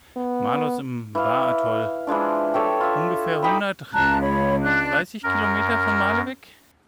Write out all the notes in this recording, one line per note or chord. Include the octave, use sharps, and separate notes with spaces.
B3
E3 F5
E3 F3 G#3 D4
G4 A4 C#5
F4 E5
D#4 G4 D#5 B5
C#2 A5 A#5 F#6
C#5 B5
D4 F#6
F#2 A#4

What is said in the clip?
Malos im Bar-Atoll. Ungefähr 130 Kilometer von Male weg.